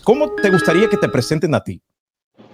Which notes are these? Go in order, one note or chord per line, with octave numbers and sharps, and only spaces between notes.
G#4
D#4 G#6
E6
G#4
D#6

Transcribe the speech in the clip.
¿Cómo te gustaría que te presenten a ti?